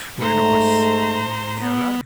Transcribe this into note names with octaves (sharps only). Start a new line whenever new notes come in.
G#2 A3 C5 A#5
B3